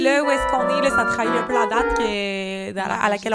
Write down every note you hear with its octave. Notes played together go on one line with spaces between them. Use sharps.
C4 B4 D5 E5 A5 B5
F3 F#3 G#3 E4 A4 D5
F#2 G3 A#3 D5 F6
B2 F3 A3 C#4 D4 E4
G#4 B4
B3 C#4 D4 G#4 A#4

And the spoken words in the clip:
Là où est-ce qu'on est, là, ça trahit un peu la date que, à laquelle